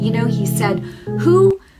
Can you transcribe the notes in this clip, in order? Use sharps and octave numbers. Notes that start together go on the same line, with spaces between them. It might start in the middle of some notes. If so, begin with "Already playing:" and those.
Already playing: C3 E3 G#3
A4
F4
B2 G#3 G#4